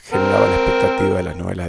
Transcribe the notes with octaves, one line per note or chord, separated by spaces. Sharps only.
C4 A#4